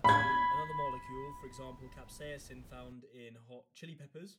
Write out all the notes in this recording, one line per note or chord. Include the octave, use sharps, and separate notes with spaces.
B5 G#6